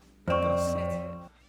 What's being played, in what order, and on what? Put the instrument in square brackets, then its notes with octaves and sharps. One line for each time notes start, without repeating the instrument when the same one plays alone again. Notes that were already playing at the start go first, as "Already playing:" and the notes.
[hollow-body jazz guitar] F2 C4 [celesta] C5 D5 C#6